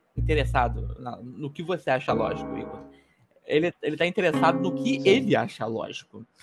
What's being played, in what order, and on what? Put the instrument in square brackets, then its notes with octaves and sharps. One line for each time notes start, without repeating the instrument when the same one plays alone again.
[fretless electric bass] A#1
[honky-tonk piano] C#2 D#3 A3 B4 G5 C#6
[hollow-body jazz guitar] C#3 C4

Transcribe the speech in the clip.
interessado no que você acha lógico, Igor. Ele, ele tá interessado no que Sim. ele acha lógico.